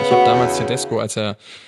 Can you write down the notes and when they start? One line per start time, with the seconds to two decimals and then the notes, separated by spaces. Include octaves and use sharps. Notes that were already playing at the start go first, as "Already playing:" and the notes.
Already playing: C#3 B3
0.11 F#4
0.30 E2